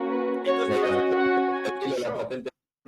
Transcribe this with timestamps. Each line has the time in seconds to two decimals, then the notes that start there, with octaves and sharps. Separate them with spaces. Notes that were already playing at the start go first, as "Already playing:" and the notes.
Already playing: A#3 C#4 F#4
0.11 B4
0.46 C#4 F#4 C#5
0.82 D#5
1.18 F#5
1.53 G#5